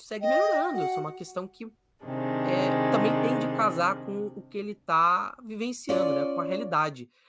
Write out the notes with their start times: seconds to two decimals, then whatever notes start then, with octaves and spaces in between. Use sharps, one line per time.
0.21 D#5 G5
0.74 F#4 F#5
2.05 C3 D#3 G#3 D4
5.89 C#4 F4 D5